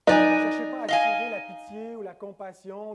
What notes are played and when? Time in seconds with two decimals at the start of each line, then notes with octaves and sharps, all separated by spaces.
0.07 D#4 B4 D5 G#5
0.88 D#5 F5 G#5